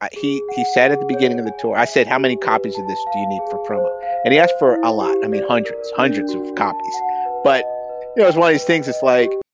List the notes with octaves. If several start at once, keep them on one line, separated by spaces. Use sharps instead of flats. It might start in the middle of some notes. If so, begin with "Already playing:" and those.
G#4
F#5
G#4
C#5
G#5
E5
G4
B4
A5
F5
G#4
C5
F5
C5
E4
G4
D5
A#4
D4
F#4
A5
F#5
B4
D#5
B4
G5
B4
D#5
G4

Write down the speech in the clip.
he he said at the beginning of the tour, I said, "How many copies of this do you need for promo?" And he asked for a lot. I mean, hundreds, hundreds of copies. But you know, it's one of these things. It's like